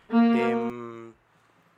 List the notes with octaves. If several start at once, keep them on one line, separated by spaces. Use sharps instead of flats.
A#3